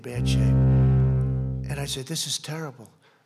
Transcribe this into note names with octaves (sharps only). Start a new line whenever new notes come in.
C2 C3